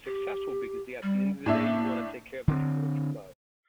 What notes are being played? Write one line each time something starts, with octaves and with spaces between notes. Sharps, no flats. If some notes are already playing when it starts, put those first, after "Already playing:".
G4
G3
A2 A#3 D4 E5
D3 C4